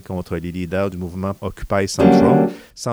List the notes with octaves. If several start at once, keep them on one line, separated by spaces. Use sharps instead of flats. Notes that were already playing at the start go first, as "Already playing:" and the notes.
D3 F#3 G3 A#3 C#4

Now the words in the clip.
contre les leaders du mouvement Occupy Central. Ça,